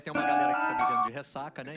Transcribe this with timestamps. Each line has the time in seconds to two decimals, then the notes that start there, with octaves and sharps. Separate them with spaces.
0.15 D4 F5 F#5 G#5
0.54 D#4 A5 B5 F6
0.79 F#5 C#6 D6